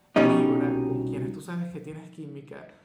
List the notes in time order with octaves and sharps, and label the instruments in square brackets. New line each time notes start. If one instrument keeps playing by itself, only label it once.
[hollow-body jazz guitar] C2 B2 G3 C#4 D#4